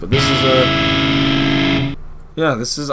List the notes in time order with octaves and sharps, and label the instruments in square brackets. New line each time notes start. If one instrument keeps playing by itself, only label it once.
[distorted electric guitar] C#3 E4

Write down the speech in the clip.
But this is a. Yeah, this is.